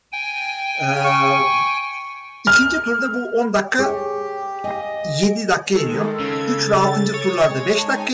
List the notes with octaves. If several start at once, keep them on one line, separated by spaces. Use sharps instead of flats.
G5 G#5
C#6
F6
G4 G#4 C#5
D#5 F5 G#5
D#3 G#3 A4
C#3 G#6
A6
C#5
G#3
D#4 G#5 A5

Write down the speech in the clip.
Ee, ikinci turda bu 10 dakika 7 dakika iniyor. 3 ve 6. turlarda 5 dakika